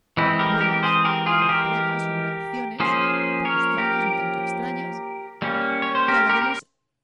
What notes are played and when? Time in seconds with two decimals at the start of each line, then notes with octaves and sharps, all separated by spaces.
0.17 E3 G#3 C4 E4
0.39 G4 A#4
0.61 G4 A#4
0.83 G#4 C5
1.05 G4 A#4
1.26 F4 G#4
1.42 C5
1.49 G4 A#4
2.80 F3 A#3 C#4 G#4 C5
3.45 A#4 C#5
3.78 G4 A#4
5.42 G3 A#3 C#4
5.82 C#5
5.95 C5
6.08 G4 A#4
6.29 G4 A#4
6.42 A#4